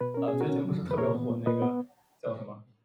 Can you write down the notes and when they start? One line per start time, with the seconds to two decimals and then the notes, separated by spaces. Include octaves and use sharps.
0.01 B2 B4
0.14 C#4 A#4
0.28 G#4
0.33 B2
0.41 F#4 A#4
0.49 C#4
0.65 F#3
0.82 F2
0.91 B4
0.98 A#2 A#4 C#5
1.15 B3
1.30 A#2
1.46 A#2 B4 D#5
1.62 B3